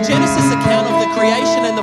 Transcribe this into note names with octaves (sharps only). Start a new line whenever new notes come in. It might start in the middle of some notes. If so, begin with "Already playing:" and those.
Already playing: G#3 A3
C#3
C#3
A3
E4
A3
E4